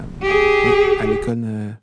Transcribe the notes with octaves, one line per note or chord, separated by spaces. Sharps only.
G4 G#4